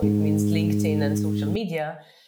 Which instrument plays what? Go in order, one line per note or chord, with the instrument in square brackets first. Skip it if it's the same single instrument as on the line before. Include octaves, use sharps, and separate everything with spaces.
[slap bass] G#2